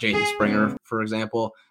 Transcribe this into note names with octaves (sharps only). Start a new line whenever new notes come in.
G#4
C#3 G#3 B3 F4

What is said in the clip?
Jaden Springer, for example.